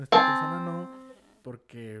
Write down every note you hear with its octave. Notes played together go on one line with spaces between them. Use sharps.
C4 G#5 A5